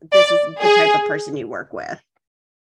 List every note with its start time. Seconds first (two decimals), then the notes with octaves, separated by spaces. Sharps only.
0.13 D5
0.62 G#4